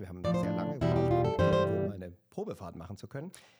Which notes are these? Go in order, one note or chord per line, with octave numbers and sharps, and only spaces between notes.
A2 F3 D5
C5
D4
E2 B2 G3 E4
G4
F4
A4
G2 E3 G3 C5
C5